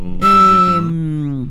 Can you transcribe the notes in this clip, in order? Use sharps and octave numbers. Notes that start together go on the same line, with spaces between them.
E6